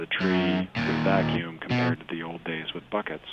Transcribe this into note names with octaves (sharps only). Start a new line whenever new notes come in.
F#2
D#2 A#2
B2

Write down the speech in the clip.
the tree with vacuum compared to the old days with buckets.